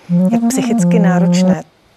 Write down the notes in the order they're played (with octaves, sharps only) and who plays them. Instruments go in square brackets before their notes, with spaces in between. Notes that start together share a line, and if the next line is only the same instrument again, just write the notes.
[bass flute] F3
F#3
A#3
A#3
C4
A#3
F3
F#3